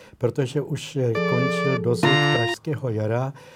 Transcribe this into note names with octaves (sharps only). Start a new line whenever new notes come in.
F3 G#4 A4 D5
D3 F4 A#5